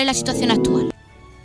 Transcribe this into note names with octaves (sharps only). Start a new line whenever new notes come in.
A#2 D#3
G#3 C4 E4 A4
B2 D#3
G#3 C4 E4 A4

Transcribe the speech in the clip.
es la situación actual?